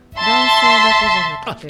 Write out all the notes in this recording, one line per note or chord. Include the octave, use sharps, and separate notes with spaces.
E5 A5 C6